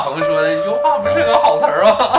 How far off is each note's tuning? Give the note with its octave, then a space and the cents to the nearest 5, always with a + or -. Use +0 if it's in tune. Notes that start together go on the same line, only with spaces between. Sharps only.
D5 -10
D5 -10